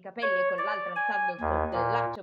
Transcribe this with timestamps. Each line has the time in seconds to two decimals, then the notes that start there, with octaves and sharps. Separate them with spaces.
0.22 C#5
0.58 D5
0.96 G#5
1.41 D#2
1.73 A#2